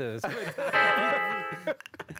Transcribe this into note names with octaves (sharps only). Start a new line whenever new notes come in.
E4 G#4 A4 C5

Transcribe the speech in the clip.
euh, ça va être vite, vite.